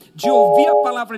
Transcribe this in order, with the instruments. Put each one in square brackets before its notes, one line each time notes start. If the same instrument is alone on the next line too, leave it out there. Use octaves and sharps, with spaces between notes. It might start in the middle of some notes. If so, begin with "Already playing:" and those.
[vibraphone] G#4 D5 F5 G#5